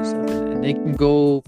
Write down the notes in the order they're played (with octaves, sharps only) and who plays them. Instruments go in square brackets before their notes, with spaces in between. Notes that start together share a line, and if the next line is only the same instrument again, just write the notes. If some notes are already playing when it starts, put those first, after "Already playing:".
Already playing: [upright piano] A3 A4 [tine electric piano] D4
[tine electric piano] D4
B3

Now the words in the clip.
of stuff, and, and they can go